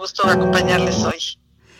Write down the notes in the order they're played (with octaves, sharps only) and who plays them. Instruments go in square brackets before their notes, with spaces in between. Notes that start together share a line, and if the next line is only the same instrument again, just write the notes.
[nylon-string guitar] E2 B2 F#3 G5
E2 B2 F#3
A2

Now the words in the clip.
gusto acompañarles hoy.